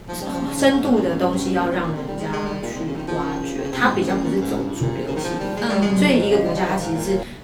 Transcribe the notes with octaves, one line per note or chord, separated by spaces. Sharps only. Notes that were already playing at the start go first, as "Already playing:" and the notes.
F3 D#4
G3 C#4
F3 C#4
C#3 C#4
G#2
G#2
G#2
C3
A#2 C4
G#2 C#4
G#2
G2
G#2 F4
A#2 D#4
C3
A#2
C3
G3
G#3
G#3
G3
A#2 D#4
C3
C#3
D#3
F3 F4
C#4
D#3 D#4
F4
C#3 G4
C3 G#4
C#3
C3 F4
G#2 D#4
C#4
A#2 C#4
A#2
G2
G#2
G2 D#4
F4
A#2 G4
C5
C#3 A#4
D#3 G#4
F3 A#4
G3
G#3
G3
G#3
C3
A#2 C5
D#5
G#2 C#5
C#3 D#5
G3 F5
F3 D#5
D#3 F5
G2
G#2 F5
A#2
C#5